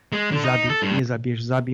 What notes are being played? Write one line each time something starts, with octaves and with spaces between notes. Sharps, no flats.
G#3
D3
D#4
A4
G2